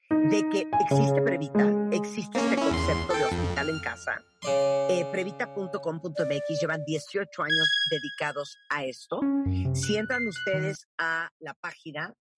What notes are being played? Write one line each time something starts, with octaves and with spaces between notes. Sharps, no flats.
D#4
G#5
C#3
G#3
A#3 C#4
C#4 E4
E2 C6
A4 G5
F2
F6
C#3 D5 C6
D5
G#6
C#4
F#2
C3
F#6
C7
F#6
D#3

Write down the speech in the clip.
de que existe Previta, existe este concepto de hospital en casa eh, previta.com.mx, llevan 18 años dedicados a esto. Si entran ustedes a la página,